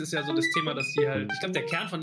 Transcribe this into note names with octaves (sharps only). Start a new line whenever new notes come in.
G#5
E4
B6
D6
B3
D#7
A4
G#2
G5
F#3
A#4
E6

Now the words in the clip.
ist ja so das Thema, dass die halt, ich glaube, der Kern von